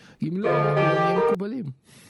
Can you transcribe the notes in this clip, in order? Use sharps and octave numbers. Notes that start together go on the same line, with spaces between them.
D3 F3 G#4 A4 D#5
G4 D#5 G#5 A5
A4 A#4 B5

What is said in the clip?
אם לא, לא נהיה מקובלים.